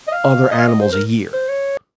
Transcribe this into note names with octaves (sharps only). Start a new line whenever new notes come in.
D#5
F5
D#5
F5
D#5
C5
A#4
C5
C#5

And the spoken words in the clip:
other animals a year.